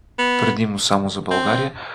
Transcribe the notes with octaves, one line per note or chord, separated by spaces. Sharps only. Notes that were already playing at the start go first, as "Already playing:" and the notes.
B3
C4